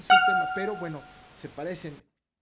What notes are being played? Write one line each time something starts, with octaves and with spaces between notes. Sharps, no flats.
F#5 F6